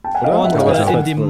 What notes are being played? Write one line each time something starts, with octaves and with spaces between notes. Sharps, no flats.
G5 A5
F#5 G#5
D#5 F5
D#5 F5
E5 F#5
D#5 F5
F5 G5
F#5 G#5